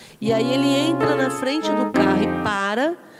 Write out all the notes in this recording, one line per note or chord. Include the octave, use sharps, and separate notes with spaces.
C3 C#4 F4
G#4 A4
G#3 D#4
F2 D3 G#3 C4 D#4 G4